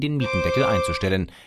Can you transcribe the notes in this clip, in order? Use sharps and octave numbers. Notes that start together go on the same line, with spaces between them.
C5 D6